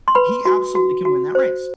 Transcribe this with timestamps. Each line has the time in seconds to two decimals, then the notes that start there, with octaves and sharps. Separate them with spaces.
0.08 C6
0.15 B4 B5
0.45 F#4
0.75 F#4
1.05 F#4
1.35 C5